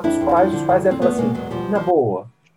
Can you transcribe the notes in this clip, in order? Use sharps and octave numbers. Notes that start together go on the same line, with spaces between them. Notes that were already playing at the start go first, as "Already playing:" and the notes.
F2 D4 E4
F2
F3
D3
F2
F2
C4
E2 A3 B3
B2 G#3 A#3
E2 F#3 G#3
B2 F3 G3
F3 G3